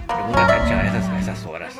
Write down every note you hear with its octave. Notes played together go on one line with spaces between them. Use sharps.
A#3 B3
G2 F#3 C#4 A#4
C2 D5 E5
D2 A#3
A2 F#3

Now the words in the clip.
en una cancha a esas, a esas horas.